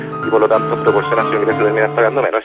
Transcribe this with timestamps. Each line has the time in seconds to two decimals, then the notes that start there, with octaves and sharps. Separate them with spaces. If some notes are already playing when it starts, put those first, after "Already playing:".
Already playing: C3 D#3 A3
0.12 D#6
0.23 C3 F6
0.54 D#3 A3 D#6
0.78 D#6
0.86 D3 F6
1.04 C6
1.11 D6
1.18 A3 D#4 D#6
1.51 D3 F5